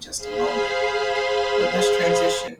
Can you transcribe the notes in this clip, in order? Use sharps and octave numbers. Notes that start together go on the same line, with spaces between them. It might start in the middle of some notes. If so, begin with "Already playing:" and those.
G#4 C5 F5 B5 C6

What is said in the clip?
just a moment. But let's transition